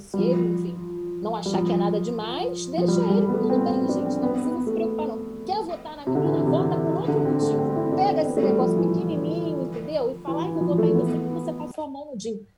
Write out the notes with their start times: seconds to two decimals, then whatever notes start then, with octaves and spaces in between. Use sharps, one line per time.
0.14 G3
0.18 F3
1.46 G3
1.54 F3
2.78 F3
2.88 G3
3.10 G3
3.29 B3
3.33 A3
3.50 C4
3.55 B3
3.71 C4
3.89 D4
4.06 C4
4.23 B3
4.45 B3
4.67 A3
6.07 C3
6.15 D3
6.24 E3
6.47 C3
7.08 D3
7.25 C4
7.42 A3
7.59 C4
7.76 E4
7.92 D4
8.09 C4
8.26 B3
8.37 A3
8.43 G3
8.60 F3
8.77 E3
10.27 E3
10.45 E3
10.56 E3
10.61 F3
10.78 A3
10.95 B3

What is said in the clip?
Se ele, enfim, não achar que é nada demais, deixa ele, tá tudo bem, gente. Não precisa se preocupar, não. Quer votar na menina? Vota por outro motivo. Não pega esse negócio pequenininho, entendeu? E fala, ai, vou votar em você porque você passou a mão no Dinho.